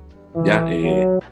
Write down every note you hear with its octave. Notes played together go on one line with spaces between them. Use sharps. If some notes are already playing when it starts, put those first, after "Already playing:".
E3
F#3